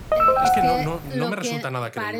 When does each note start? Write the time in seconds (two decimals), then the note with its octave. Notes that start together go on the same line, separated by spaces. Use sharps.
0.12 D#5
0.20 E6
0.28 C5
0.37 G5
0.45 F#5